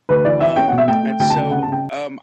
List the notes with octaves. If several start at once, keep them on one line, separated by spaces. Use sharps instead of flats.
D2 B4
E3 D5
E3 E5
C#4 G5
B2 F#5
E5
A3 G5
A3
D2 G5
A5
C#3 G5
C#3 F#5
A5
C#3 G5